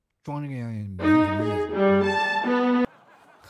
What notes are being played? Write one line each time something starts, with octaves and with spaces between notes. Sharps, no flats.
D#4
G#4
G3
A5
B3